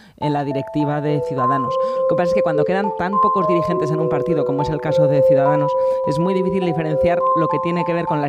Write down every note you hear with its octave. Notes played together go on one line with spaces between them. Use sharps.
A5
E5
A5
B4
C6
C5
C5
C5
A4
A5
C6
D#5
F#4
B4
B4
A5
C5
C5
B5
C5
B5
G4
F#5
C5
C6
A5
A5
A5